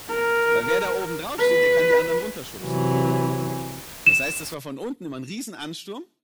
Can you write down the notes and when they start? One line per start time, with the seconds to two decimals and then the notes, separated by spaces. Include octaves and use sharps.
0.10 A#4
1.39 B4
2.62 C3 E3 F#3
4.06 E7